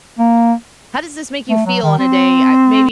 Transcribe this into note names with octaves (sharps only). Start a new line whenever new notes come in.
A#3
A3
F#3
D#3
C4